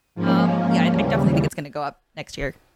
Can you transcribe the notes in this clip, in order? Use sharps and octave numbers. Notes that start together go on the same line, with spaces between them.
G#2 F3 A#3 C#4
D#2 C#3 E3 G3